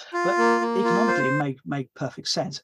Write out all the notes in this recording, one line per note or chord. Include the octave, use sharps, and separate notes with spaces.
F4
A#3
A#3
F4
C5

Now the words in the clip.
But economically it made made perfect sense.